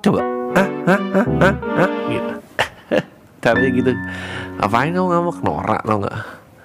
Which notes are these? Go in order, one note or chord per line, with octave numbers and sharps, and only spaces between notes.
B3 F#4 B4
D3 A4
G3 D5
D2 C3 E3 B3
G#3 A#3 D4 A#4
F#2 A6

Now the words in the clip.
coba? Ah hah? Hah? Hah? Hah? Gitu. Caranya gitu. Ngapain kamu ngambek? Norak tau nggak?